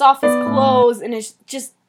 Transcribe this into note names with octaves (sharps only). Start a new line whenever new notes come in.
B3 D5
A2